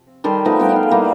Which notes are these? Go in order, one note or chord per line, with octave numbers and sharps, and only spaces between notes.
D#3 G3 A4 C6
F3 A3 B3 D#4
G3 B3 G5
F5
G3 A#3 D#4 E4